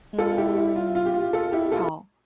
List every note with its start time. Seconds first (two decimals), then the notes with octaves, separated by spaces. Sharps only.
0.18 F4 A4
0.38 E4 G4
0.57 E4
0.76 F4
0.95 F4
1.06 G4
1.14 F4
1.33 F4 A4
1.52 E4 G4
1.72 F4 A4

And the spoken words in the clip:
嗯，好，